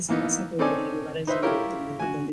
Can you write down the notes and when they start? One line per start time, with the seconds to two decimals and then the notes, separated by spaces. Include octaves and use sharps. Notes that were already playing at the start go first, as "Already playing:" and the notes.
0.09 E3 A#3 B3 D#4
0.59 C4 C#4 D#4 A4 D5 G#5
1.27 D#4 B4 C5 E5
1.42 E4 F4 G4 A#4 C#5
2.00 F#4 G#5